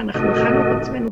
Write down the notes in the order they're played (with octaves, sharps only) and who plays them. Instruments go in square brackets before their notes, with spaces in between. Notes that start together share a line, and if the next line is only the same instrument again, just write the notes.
[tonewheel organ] A2 C3 D#3 F#4 A4 D#5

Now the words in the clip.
אנחנו הכנו את עצמנו